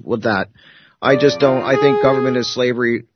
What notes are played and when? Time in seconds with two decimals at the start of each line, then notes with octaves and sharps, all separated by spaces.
1.07 F2 C#3 D5
1.41 D#3 C4 F4
1.73 G#4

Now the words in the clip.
with that. I just don't. I think government is slavery